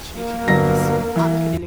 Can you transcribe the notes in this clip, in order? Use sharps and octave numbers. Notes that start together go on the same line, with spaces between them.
A#3 A#4
G1 F#3 A#6
E3